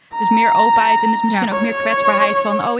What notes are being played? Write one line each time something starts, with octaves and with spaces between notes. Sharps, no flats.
A#5
C#5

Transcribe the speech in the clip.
dus meer openheid en dus misschien ja. ook meer kwetsbaarheid van... oh